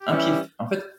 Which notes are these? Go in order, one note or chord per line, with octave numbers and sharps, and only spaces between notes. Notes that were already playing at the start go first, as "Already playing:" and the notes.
Already playing: G4
E3 G3 C#4 E4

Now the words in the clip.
Un pied, en fait,